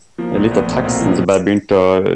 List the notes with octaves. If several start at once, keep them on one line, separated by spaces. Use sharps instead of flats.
F3 A#3
A#1
A#1 A3 B3
A#1
B1 A#3 C4
F3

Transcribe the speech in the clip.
Litt av teksten som bare begynte å